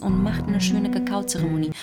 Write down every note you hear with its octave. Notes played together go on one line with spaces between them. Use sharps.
E1
F#3
B3
D#3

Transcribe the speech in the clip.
und mach eine schöne Kakaozeremonie.